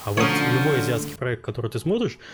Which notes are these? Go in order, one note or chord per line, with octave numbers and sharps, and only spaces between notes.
D3 F3 F#3 C#4 C#5 D#6